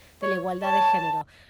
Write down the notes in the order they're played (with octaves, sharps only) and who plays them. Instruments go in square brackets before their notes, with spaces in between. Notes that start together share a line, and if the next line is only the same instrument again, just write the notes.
[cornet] C#5
[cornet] C#5 [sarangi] A5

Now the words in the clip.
de la igualdad de género.